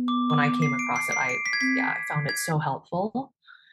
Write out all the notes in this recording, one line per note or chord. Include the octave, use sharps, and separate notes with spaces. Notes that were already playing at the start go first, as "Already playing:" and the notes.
Already playing: B3
D6
D6
C7
D7
C7
C7
D7
B6
G#6
C4 B6
G#6